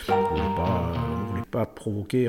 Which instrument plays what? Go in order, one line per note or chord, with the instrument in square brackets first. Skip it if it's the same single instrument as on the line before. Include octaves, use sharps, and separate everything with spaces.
[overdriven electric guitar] G2 [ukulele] A#4 G5 A#5
[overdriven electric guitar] G2
A#2
A#2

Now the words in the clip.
on voulait pas, on voulait pas provoquer.